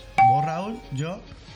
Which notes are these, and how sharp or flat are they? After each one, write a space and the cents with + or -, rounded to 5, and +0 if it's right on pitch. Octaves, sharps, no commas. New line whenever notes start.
G5 -15